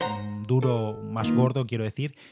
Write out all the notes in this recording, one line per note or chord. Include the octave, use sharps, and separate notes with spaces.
C5 F#5 A#5
A4
D#3 A#3 F4